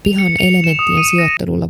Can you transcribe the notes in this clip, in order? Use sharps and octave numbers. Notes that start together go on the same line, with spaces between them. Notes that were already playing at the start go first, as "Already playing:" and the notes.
F7
C#7
F7
E7
D#6
D#7
A#6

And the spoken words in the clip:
pihan elementtien sijoittelulla